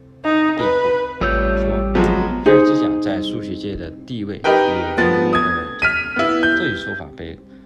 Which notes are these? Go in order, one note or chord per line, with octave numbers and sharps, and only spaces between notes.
D#4
B4
A1 G3 A3 F4 C#5 E6 G6
F3 F#3 G#3 B3
D#4 G#4 C5
D#4 G4 A#4 B4 G5
F3 B3 A6
D#6 G#6
F6 B6 D#7
B3 E4
G6